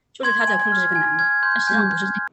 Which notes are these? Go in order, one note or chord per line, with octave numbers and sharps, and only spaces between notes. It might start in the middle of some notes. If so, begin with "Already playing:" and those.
C6 G#6
G#5
G#6
F6
G#5 G#6
F6 G#6
C6 G6
G#5 G6
F6